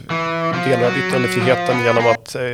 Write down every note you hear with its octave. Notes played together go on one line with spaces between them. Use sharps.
E3
F3
F#3
F#3
F3
B3
A#3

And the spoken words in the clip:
delar av yttrandefriheten genom att,